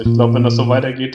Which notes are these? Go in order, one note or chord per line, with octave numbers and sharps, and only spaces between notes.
A#2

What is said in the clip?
ich glaube, wenn das so weitergeht,